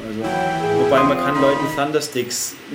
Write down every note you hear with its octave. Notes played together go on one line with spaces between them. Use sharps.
D#2 E3 F#3 E4 G5
G#4
F3 C4 C6 D#6
A#2 D#3 D#4 B5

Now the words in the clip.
Also, wobei man kann Leuten Thundersticks